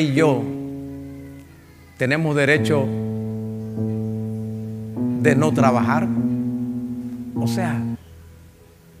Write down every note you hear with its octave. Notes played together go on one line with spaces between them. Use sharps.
C#3
A2
A2
B2
A#2
A#2
B2
A#2